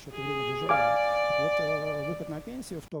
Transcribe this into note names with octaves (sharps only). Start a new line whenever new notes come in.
G#4
D5 F5 G#5 D6